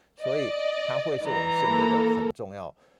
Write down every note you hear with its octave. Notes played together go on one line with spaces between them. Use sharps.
D5 D#5
E3 A#5
A#3 A4 A#4